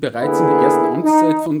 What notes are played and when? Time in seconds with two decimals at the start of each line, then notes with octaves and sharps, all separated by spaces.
0.21 D3 A#3 B3 E4 G#4
1.03 D#4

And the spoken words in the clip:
bereits in der ersten Amtszeit von